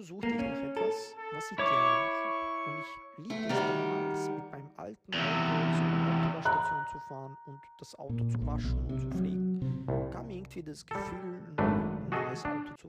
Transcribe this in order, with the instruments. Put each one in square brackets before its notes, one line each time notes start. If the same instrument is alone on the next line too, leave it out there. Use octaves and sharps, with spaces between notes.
[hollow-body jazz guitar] A#3
C#4
A4
[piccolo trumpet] A4
[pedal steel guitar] E4 C#5 D6 [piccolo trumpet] C#6
[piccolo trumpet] C#6
[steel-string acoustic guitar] A3
D#3 G3 F#4
[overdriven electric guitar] E2 C3
[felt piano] A#5 F#6
[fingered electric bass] A#2
A#1
B1
C3
F#3
C3
[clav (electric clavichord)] C2
G3 A4
G#1 F#2 A3 D4 B4
F#4 G#4 A4 D#5
D4